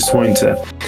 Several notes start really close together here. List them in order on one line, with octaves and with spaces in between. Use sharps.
G5 C5 C#5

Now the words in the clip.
słońce.